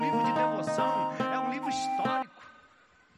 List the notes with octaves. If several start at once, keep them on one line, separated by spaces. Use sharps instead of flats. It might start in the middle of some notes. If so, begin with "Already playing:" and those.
Already playing: D#3 A#5
A#3
C4
D#4
D#4
C4 A#5
C4 G5
A#5
G5
C4